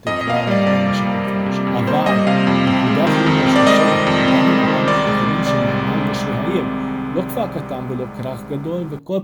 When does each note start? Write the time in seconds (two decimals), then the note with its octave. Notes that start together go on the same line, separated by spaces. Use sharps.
0.07 F2 D#5
0.21 D#5
0.27 A#3 F5
0.36 D#5
0.47 G3 D5
0.66 C3 D5
0.86 F2
1.07 A#3
1.27 G3
1.46 C3
1.67 F2
1.87 A#3 C5
2.06 G3 D#5
2.27 C3 F5
2.47 F2
2.67 C4
2.87 G#3
3.07 D#3
3.26 F2
3.47 C4
3.56 D5
3.67 G#3 D#5
3.88 D#3
4.07 F2
4.28 C4
4.47 G#3
4.68 D#3
4.87 C2 D5
5.07 G#3
5.27 D#3
5.47 C3 D5
5.67 C2
5.87 G#3